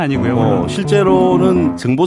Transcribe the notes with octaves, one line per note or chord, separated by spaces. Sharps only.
F#2 B3
C4
D3 B3
D2
D3
D2 C#4
B3
D3 C4
B3
F2 C4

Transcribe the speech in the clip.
아니고요. 어, 실제로는 정보